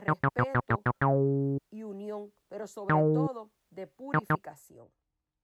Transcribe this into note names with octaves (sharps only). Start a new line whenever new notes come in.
D#3
C#3
B2
B2
A#2
B2
C#3
D#3
D#3
D#3